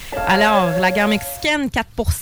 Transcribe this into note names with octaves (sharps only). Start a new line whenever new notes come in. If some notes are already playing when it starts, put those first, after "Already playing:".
C#5 F5 A5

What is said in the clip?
Alors, la guerre mexicaine, 4